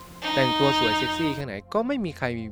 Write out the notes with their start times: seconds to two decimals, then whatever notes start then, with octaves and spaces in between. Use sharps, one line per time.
0.22 D#4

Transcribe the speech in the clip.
แต่งตัวสวยเซ็กซี่แค่ไหน ก็ไม่มีใคร